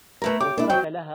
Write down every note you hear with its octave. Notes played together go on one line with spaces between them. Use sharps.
A3 E4 A#4 B4 A#5
G4 C#5 D6
A#3 D4 E4
G#2 F#3 C4 G5 G6